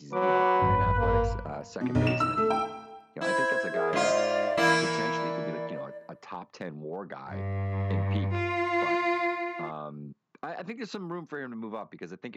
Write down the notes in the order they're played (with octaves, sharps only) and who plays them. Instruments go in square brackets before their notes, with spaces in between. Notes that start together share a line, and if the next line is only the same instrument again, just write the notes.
[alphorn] F#3 [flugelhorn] B4 [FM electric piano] D6
[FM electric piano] G#1 F#2
[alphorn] A#3
[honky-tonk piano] B2
B1
E7
E6
A3
G5
[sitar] E4 [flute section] C5 G#6
[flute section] G#4 A#4 E5
[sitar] G#2 F4 [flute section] D5 E5
[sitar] E3 A#3 E4
[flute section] D5
[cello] G2
F4